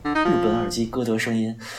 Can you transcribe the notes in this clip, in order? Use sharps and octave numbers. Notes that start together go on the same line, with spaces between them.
D3
D#4
F3